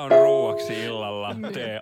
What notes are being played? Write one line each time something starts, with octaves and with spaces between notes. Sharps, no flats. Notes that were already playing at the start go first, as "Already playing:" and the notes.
F4 G#4 E5